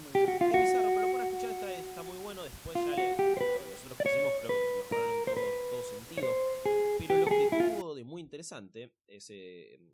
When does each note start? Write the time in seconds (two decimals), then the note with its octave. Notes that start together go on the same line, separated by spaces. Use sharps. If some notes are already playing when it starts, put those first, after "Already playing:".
0.15 G4
0.28 F#4
0.41 F4
0.54 F#4
2.75 F4
2.98 F#4
3.19 G4
3.37 C5
3.41 B4
4.00 D5
4.06 C#5
4.49 B4
4.92 A#4
5.27 C5
5.37 B4
6.17 C#5
6.23 C5
6.66 G#4
7.10 G4
7.27 A4
7.31 G#4
7.52 E4
7.60 F4